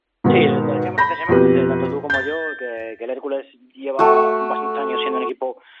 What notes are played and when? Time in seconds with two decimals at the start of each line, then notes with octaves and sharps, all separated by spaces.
0.24 G#2 B2 D#3 B3
0.98 B5 G6 A#6
1.29 F2 B2 G4 B4
2.10 G6 A6
3.99 A3 F#4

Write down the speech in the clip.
Sí, lo decíamos hace semanas, eh, tanto tú como yo, que, el Hércules lleva bastantes años siendo un equipo